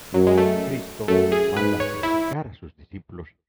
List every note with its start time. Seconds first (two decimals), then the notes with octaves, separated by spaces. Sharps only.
0.14 F#2 F#3
0.27 G#3
0.38 A3
1.08 F#2 A3
1.32 G#4
1.56 G#2 B4
1.80 C#5
2.03 E4